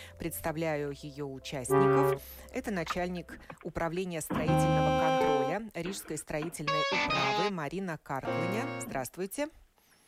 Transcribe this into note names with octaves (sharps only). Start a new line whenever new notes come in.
C#3 G4
D#2 D#3 C4
A4
C#5
B3 D4
F3 D#5
G#3
A#2 A#3 C4 C5 C#5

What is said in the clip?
Представляю ее участников. Это начальник управления строительного контроля Рижской строительной управы Марина Карклыня. Здравствуйте.